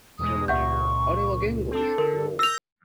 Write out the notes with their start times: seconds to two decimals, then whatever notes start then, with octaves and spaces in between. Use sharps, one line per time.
0.19 E2 B2 G#3 D#6
0.48 C#2 A#2 E5 F#5 C#6 G6
1.71 C4 D4 A4
1.98 D3 A#4
2.39 E6 G6 A#6 F7